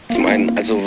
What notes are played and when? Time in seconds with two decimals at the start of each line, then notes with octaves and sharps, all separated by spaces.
0.10 A#3
0.15 F4
0.20 C4
0.25 E4
0.30 A#3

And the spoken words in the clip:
zum einen, also